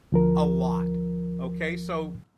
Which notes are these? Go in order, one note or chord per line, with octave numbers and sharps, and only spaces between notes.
D2 F3 A#4